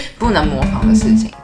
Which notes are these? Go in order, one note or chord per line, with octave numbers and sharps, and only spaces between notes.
F3
G3
G3
A3
A3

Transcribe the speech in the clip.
不能模仿的事情。